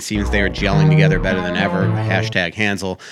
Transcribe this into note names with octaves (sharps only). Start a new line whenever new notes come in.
B1
A1
D#3
D1
G#3
F3
A2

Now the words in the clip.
Seems they are gelling together better than ever. Hashtag Hanzal.